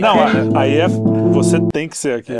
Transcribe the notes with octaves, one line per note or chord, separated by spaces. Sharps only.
A3
A2
A2
A3
A2
A2
F3
F3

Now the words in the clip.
Não, É, é. aí é, você tem que ser aquilo.